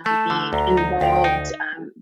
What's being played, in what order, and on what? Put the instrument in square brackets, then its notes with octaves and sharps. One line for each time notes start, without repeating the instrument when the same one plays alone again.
[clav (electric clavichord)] A3 [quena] A5
[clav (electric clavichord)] D3
[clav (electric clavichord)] D2 [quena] A#5
[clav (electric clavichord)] D#4
[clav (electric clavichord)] D2 [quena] G5
[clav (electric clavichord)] D#4